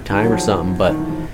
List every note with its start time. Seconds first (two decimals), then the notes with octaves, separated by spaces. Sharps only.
0.11 D#3
0.23 F#3
0.32 F3
0.89 D#3
0.99 E3
1.10 F3